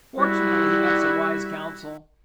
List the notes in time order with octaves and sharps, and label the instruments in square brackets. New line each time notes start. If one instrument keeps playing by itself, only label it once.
[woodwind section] G3 E4 F#4